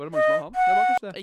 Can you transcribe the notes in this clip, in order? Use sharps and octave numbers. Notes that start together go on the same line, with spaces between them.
D#5
F#5